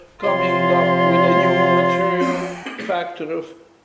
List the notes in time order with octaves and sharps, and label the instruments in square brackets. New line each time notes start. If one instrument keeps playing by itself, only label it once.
[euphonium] C3 [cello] F3 F4 [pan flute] C#5 [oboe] C6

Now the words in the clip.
coming up with a new material factor of